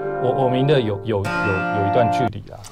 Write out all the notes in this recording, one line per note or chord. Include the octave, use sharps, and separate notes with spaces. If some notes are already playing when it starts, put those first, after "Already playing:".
Already playing: D3 G3 C4 F4
F3 A#3 D4